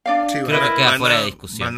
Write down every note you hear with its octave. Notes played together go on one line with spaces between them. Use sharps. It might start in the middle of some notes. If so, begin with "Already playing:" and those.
D4 D5 F5
E4 A#4 B4 D#5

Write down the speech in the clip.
Sí, Creo van a- que queda van fuera a- de discusión.